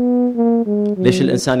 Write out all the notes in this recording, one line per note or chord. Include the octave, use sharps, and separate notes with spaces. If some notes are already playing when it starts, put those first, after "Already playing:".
Already playing: B3
A#3
G#3
F#3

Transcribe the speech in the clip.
ليش الإنسان